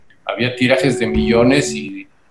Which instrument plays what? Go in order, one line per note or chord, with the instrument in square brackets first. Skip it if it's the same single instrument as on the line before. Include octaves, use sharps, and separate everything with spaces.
[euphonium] F#4
[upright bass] C#3 A3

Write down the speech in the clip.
había tirajes de millones y,